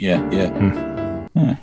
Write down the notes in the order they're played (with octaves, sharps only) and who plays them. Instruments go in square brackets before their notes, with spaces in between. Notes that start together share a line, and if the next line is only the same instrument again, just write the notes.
[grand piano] D2 C#3 G3 A#3 [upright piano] D4
[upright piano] E4
D4
E4
E4